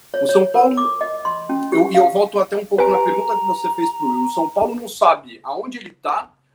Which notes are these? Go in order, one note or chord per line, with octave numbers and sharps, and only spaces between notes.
C#5
C#5
A#4
D6
D#5
C6
C#4
G4
F5
G4 B4 G#5 A#5